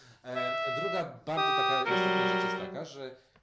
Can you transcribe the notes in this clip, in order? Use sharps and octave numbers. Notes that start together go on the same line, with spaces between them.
E5
G4 D#6
F#3 G3 A#4